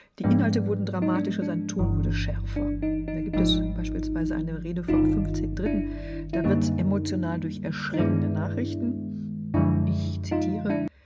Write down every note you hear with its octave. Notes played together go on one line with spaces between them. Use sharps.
G#2 F3 G#3 B3 D4
D#4
D4
D4
G1 G2 E3
D4
D#4
D#4
G#1 G#2 F3 D#4
G1 G2 D#3 D#4 F4
D4 E4
E4
F#2 D3 G3 A#3 D#4
D#4
G2 D#3 G#3 B3 D4 E4
F#2 D3 F3 G#3 D4 E4
D#4 F4
D4 E4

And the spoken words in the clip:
die Inhalte wurden dramatischer, sein Ton wurde schärfer. Da gibt es beispielsweise eine Rede vom 15.3. Da wird's emotional durch erschreckende Nachrichten. Ich zitiere,